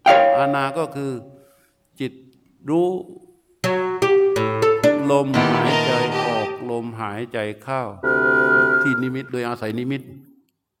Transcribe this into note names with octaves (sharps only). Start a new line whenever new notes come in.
C#5 E5 F5 G5
F#3
G4
A2
A4
D4
A#2 D#3 B3 E4 G4 A5
A#4 D#5 A5
G4 D#5 A5
D2 C3 B4 F6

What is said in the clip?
อาณาก็คือจิตรู้ลมหายใจออกลมหายใจเข้าที่นิมิตโดยอาศัยนิมิต